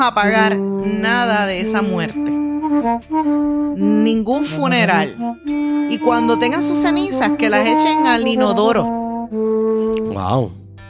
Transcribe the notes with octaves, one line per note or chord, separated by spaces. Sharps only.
G3
G3
A3
D4
D#4
D4
A#3
D#4
D4
D4
D4
D#3
F3
F3
G3
A#3
D4
D#4
D4
C4
D4
D4
C4
D#4
C4
C4
A#3
C4
A#3
A3